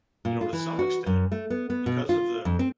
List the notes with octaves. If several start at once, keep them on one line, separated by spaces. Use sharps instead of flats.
A#2
F4
E3
F#4
F#2
A3
B3
B3
B2
F4
F2
C4